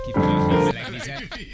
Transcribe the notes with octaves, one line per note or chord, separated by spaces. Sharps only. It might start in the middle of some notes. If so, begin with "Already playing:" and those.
Already playing: C5
F2 D3 G3
D3 F3 A#4